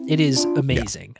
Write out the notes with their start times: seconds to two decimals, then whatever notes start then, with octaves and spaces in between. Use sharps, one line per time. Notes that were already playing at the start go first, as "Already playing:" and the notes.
Already playing: C4 E4
0.36 D4 F4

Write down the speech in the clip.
It is amazing.